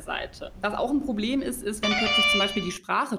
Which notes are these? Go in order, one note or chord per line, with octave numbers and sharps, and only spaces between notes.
D5
F#5
F5
D5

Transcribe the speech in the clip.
Seite. Was auch ein Problem ist, ist, wenn plötzlich zum Beispiel die Sprache